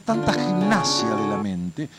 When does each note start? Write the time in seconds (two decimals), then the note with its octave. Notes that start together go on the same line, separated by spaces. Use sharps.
0.10 D3 F4
0.23 D4
0.35 B3
0.61 C#3 C#4
0.80 D4
0.86 C#4
0.98 F#4
1.11 C#3
1.18 A4